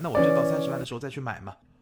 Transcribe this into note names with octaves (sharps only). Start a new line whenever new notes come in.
E3 C#4 D5